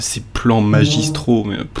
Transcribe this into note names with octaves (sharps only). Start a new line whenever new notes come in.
D3
D3
D#3